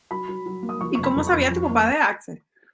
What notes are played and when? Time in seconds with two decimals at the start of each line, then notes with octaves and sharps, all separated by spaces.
0.11 F#3 B5
0.28 F#3
0.46 F#3
0.63 A#3
0.69 D#6
0.81 F3 C#6
0.95 F#1 C#6
1.04 B5
1.16 F2
1.27 C#6
1.33 F2
1.51 F3
1.68 A#3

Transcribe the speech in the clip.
¿Y cómo sabía tu papá de Axel?